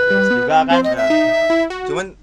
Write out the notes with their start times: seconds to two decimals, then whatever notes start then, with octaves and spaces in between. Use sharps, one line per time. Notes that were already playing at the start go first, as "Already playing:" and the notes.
Already playing: B4
0.10 G3
0.30 B3
0.50 C4
0.71 C4 C5
0.84 D#5
0.97 E5
1.10 D#4
1.50 E4
1.70 F#4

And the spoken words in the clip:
rilis juga kan. Ya cuman